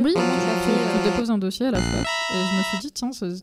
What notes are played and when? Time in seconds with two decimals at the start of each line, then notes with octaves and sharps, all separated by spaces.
0.15 F3 F#3 F4
1.74 A#1 F#6 C7
2.04 E5 A#5 B5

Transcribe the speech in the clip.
Oui, Comment tu, as fait Tu, euh, déposes un dossier à la FAF et je me suis dit, tiens,